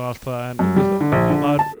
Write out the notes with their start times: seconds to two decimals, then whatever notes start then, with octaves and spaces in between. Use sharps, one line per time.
0.59 F#2
0.76 G3
1.01 D3
1.12 A#1
1.30 D3
1.59 A5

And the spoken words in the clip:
og allt það en Mhm. þú veist, maður,